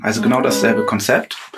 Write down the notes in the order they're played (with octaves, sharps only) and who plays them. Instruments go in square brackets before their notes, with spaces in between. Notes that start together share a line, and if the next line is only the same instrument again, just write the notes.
[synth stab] G#3
[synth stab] B3 [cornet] B4
[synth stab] G#3 C#4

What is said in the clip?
Also genau dasselbe Konzept.